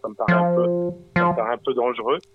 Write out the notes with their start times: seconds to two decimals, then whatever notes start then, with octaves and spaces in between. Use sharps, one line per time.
0.28 F3
1.16 F3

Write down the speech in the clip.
Ça me paraît un peu, ça me paraît un peu dangereux.